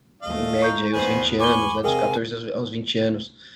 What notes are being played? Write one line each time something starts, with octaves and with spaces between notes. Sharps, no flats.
D#2 G#2 A3 D#5 F5
A#5 C#6 G6
E2 D#3 B3 B4 C5 G#5
G#5 B5 C#6 D6 G7
C3 G#4 A#4 D#5 F5 G5 G#5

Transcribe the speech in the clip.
em média, os 20 anos, né, dos 14 aos 20 anos,